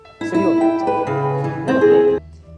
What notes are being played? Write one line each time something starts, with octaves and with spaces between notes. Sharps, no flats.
E4
E4
G5
B4
C#3
E3
C4
G#4